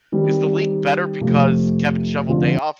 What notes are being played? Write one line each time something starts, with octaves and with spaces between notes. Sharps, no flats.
D#3 G3 C4
F2 C3 F3 A3
F2 D3 F3 C4 F4